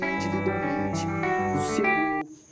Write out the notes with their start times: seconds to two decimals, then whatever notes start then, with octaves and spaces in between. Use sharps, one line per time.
0.02 C#4 E4
0.17 G2
0.32 E3
0.48 G3
0.62 C#4
0.78 G2
0.93 E3
1.08 G3
1.23 E4 F#4
1.38 G2
1.53 D3
1.69 A3
1.84 E4 G4